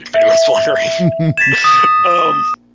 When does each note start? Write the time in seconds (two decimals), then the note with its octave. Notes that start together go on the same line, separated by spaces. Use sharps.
0.14 E5
1.37 G#6 A6 B6 E7
1.64 D#6